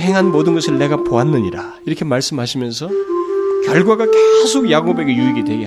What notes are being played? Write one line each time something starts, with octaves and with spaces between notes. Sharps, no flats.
G4
F4
G4
G4
F4
E4
F4
G4
F4
G4
A4
A#3
C4
D4